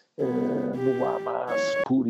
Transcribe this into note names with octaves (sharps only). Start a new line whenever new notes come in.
B3
G4
C#5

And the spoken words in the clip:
uh, no Hamas puro